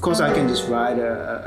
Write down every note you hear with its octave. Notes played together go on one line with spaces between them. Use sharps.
A3
F#3 G#3 A#3 B3 D4 G4